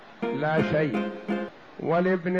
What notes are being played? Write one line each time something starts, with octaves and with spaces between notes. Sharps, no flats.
A#3 F4 A#4
G#3 F4 C5
G#3 F4 C5
G#3 F4 C5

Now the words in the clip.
لا شيء ولابن